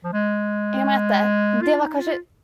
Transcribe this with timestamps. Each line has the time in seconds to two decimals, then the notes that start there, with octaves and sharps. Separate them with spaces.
0.04 F3
0.13 G#3
1.61 F4
1.80 D#4
1.99 F4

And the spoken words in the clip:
Inger Merete, det var kanskje